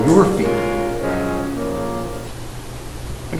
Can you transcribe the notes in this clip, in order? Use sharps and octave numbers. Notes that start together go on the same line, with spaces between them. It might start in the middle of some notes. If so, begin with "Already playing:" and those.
Already playing: G#2 F#3 A#3
G#3 C#4 F4 A#4
F#2 F3 G#3 C#4
D#2 C#3 F3 A#3